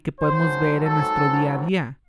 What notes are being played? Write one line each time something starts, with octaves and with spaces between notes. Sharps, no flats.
G#1 G#2 F#3 C5
A4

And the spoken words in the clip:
que podemos ver en nuestro día a día.